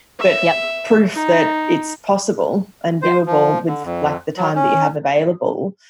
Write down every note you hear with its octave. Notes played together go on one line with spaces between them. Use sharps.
E5
D#4
C5
F3
D3
F2
F#3
C#4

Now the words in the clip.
but Yep. proof that it's possible and Yep. doable with like the time that you have available.